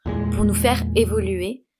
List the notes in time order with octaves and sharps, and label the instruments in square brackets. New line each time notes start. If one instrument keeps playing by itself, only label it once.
[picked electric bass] E2 A#2 G#3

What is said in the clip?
pour nous faire évoluer